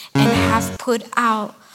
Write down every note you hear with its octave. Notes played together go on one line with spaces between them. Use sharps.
C#3
A#3
F#2